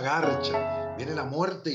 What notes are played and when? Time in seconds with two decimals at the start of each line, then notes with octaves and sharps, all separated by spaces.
0.23 F#1 E2 C#3 C#5 F#5
0.54 E5 A5